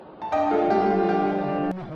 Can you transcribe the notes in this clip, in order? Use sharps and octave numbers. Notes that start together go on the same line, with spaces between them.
A5
D4 D#5 G5
F4 A4
G3 G4
F4
D4 G4
D4